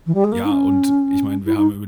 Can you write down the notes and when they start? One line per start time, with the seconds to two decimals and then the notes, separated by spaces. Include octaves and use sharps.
0.06 E3
0.14 G3
0.24 G#3
0.32 A#3
0.44 D#4
0.51 C#4
1.45 E4
1.57 D#4